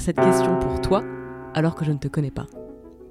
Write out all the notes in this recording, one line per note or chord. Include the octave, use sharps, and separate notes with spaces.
C3 F#3